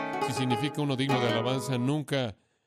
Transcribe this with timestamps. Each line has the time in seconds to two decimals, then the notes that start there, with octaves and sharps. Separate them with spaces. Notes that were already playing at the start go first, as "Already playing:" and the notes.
Already playing: D#3 A3 C#4
0.13 F#4
0.21 G#4
0.36 G#4
0.50 G#4
1.09 B2 G#3 B3 G#4
1.29 D#4